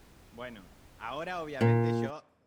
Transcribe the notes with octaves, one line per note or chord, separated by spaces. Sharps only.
A#2